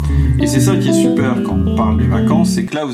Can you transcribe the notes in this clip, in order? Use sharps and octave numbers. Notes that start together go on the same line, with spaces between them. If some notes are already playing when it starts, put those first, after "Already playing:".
Already playing: D2
C#3
B2
D4
B2
G3
E4
B3
A2
G3
E2
A3
E2
B2
A3
F#3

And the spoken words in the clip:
Et c'est ça qui est super quand on parle des vacances, c'est que là vous